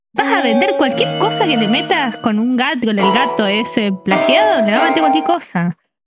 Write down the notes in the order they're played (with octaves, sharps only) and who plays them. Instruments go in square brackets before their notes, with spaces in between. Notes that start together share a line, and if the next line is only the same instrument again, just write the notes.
[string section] C#4 [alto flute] G5
[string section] D#3 A#3 F#6 [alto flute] F5
[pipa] E3 F#3 B5
[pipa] C4 D#4 G4 [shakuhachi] E5
[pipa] A#3 C4 D#4 [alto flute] G5